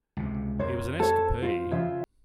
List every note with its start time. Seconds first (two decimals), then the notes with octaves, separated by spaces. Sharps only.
0.17 C#2 C3
0.59 F2 A#4 C5 C#5 G#6
1.00 A4 C5 C#5
1.42 F4 C5
1.71 C#3 F3 F4 C#5 E5